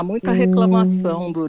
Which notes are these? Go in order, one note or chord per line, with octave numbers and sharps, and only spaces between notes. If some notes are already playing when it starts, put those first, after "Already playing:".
F#3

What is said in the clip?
muita reclamação do,